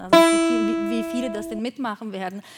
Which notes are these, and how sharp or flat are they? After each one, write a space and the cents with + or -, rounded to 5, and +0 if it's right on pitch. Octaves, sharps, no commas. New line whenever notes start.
E4 +5